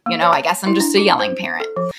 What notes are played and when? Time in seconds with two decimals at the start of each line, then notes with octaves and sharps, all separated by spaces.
0.06 A#3
0.21 C#5
0.67 E4
0.80 D4
0.97 G4
1.19 C5
1.60 A4
1.77 F3